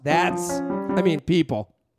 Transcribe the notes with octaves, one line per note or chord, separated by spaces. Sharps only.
F3
F3
C#4
G3
G3